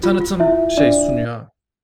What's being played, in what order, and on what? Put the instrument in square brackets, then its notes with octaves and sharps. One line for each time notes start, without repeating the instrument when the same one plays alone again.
[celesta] F4
F4
E4 E5
D4 D5